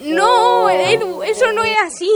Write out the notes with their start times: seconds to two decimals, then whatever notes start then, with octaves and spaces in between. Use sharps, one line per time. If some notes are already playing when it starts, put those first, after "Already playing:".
0.11 F#3
1.35 G#3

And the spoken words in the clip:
No, Edu, eso no es así.